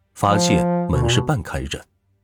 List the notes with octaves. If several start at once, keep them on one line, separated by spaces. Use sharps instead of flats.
F3
B2
A#2
B2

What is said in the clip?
发现门是半开着，